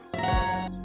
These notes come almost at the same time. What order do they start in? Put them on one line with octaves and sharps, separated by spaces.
E5 A#5 F#5 C#5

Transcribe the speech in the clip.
is fuck you is